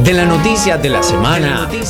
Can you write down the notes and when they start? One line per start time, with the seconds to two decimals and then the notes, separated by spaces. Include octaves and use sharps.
0.18 G#3 C#4
0.89 F3 C#5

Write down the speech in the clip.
De la noticia de la semana.